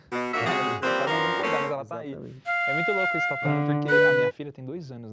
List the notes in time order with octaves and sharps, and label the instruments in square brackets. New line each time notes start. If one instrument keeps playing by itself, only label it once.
[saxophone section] B2
A#2 D3 A#3 F#4 E5
C3 G#3 C#4 F#4 G#4
E3 F3 G3 A#3 C4
F#2 E3 F3 D4 F4 A#4
A3 A#3 C4 C#4
[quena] F5
[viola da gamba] D3
[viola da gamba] B4 [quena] F#6